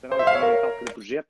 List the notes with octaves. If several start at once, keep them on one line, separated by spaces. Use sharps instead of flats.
C5
E5
F5
C#5
A#4